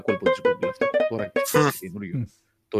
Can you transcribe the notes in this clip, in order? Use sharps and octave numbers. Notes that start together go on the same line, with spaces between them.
C#5
C5
B4
C5
C#5
D5
D#5
D#5
C#5
B4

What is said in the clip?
κόλπο της Google αυτό. Τώρα ξεκινάει καινούριο. το